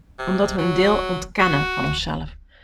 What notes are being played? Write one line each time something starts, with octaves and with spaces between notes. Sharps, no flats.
C3
F#3
F#4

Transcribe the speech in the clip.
omdat we een deel ontkennen van onszelf.